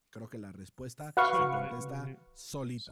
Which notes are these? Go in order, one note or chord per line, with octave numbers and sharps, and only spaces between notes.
F#4 B4 F5 C#6